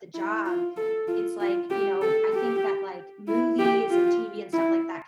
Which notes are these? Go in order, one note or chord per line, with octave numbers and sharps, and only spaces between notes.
E4
F4
A4
F4
F4
G4
A4
G4
E4
G4
F4
E4